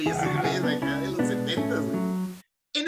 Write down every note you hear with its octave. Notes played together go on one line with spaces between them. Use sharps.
E2 E4 G#4
D4 F#4
C#3 F#3 E4 G#4
B3 D4
C#2 C#4 E4
B2 G#3 B3 D4
A2 A3 C#4
F#3